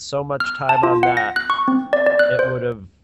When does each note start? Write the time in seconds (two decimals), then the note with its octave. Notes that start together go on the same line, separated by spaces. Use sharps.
0.40 F6
0.69 A5
0.83 F4
1.03 F#5
1.17 A#6
1.36 F#6
1.50 C#6
1.68 C4
1.93 D5
2.06 D5
2.19 F#6
2.39 C5